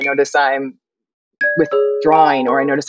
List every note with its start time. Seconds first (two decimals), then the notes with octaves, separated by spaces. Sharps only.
0.01 C#7 D7
1.41 D5 G#6
1.71 G#4 C#5 E6
2.12 G5 A#5
2.47 A#4 C#6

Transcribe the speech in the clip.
notice I'm withdrawing, or I notice